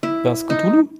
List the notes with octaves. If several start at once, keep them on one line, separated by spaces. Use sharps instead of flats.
E4
D#4